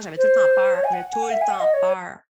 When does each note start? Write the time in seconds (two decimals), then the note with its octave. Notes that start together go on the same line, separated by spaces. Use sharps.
0.17 C5
0.74 C#5
0.84 G#5
0.93 F#5
1.12 G#5
1.23 F#5
1.31 E5
1.41 G#5
1.50 F#5
1.60 D#5
1.74 C#5